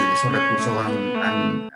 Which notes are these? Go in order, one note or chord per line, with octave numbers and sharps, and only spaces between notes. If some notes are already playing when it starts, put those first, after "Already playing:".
Already playing: C#4
C#4
A3
B3
A3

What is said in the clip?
de esos recursos han, han